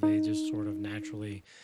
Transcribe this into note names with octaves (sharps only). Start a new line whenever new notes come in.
D#4